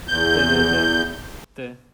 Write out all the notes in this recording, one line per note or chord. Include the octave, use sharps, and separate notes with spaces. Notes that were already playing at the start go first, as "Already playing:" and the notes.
E2 G6